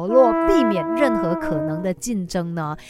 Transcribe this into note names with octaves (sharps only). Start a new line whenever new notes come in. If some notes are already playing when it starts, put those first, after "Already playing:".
E4
E4
D#4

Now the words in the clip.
角落，避免任何可能的竞争呢？